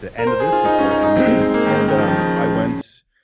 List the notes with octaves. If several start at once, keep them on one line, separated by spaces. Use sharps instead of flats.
A#4
C5
G#4
F4
D#4
C#4
D#4
D#4
C4
G#3
C4
A#3
D#3
C#3
D#3
F3
D#3
C#3
C#3
C#3